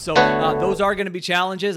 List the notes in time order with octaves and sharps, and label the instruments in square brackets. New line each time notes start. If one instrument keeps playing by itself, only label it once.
[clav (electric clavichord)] D3 A3 B3 F#4 B4 C#5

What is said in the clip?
So uh, those are to be challenges.